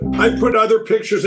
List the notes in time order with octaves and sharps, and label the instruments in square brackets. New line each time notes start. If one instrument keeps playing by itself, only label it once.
[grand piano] C2 C3 G3 C4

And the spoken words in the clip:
I put other pictures.